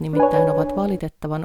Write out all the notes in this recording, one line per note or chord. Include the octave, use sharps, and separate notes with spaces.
D4 B4 C#5 G#5